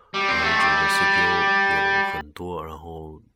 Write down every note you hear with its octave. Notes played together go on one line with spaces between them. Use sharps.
G3
C4
A3
G3